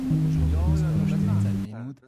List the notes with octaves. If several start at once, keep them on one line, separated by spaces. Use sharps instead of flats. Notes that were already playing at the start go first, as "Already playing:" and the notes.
Already playing: C4
D#3
D#2
D#3
G2
G#2